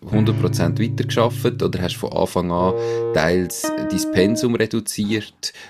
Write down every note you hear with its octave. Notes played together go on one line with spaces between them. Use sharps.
A2 C#3
A#2
D#4